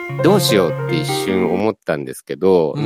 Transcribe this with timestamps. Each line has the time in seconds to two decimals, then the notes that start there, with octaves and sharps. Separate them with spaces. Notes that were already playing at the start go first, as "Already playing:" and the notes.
Already playing: F4
0.09 C#3
0.19 C5
0.29 F3
0.49 F3 C5
0.69 C#3
0.78 A#4
0.89 F4
1.08 D#4 G4
1.28 A#3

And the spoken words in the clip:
どうしようって一瞬思ったんですけど、うんうん。